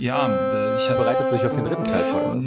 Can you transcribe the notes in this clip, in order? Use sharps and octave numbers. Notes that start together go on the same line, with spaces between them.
C4
C4
D3
E3
A3
C4
D4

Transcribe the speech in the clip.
Ja, da, ich hab, bereitest du dich auf den dritten Teil vor oder was?